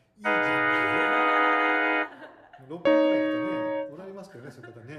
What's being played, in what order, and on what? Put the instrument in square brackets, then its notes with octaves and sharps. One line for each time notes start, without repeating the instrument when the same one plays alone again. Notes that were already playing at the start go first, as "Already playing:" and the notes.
[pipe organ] D#4 G#4 B4 D#5 F5 F#5
[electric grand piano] D#4 C#5